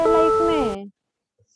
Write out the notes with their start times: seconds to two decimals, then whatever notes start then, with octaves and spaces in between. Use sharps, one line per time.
0.05 A4